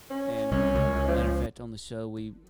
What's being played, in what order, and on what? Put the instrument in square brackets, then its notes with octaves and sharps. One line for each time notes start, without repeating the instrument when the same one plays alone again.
[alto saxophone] C#4
[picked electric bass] C2 [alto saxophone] C#4
[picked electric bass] C#2
[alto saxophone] F3